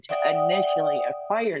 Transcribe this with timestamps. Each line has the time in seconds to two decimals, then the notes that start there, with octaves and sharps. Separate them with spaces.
0.09 D5 E5 F#5 G5 D#6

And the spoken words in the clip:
to initially acquire